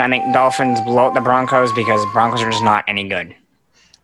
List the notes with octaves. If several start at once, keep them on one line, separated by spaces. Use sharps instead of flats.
G5
C6
C#6
C6
B5
A#5